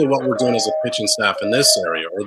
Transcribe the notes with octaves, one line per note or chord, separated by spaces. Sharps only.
G#4
A#4
C#5
D#5
G5
E5
G5
D#5
C#5
D#5
E5
D#5
E5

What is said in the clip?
at what we're doing as a pitching staff in this area or